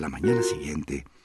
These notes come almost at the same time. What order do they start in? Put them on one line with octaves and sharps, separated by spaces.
F#4 A#4 F4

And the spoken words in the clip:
la mañana siguiente,